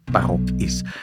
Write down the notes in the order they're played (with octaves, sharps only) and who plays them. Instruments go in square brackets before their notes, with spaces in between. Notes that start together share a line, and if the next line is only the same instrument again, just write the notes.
[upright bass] B1 B2